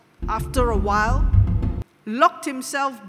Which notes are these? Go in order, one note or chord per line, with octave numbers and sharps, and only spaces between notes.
F4
D3
D4
G#3
D3
F#1
D3
G2
F3
A#3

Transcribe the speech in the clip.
after a while, locked himself,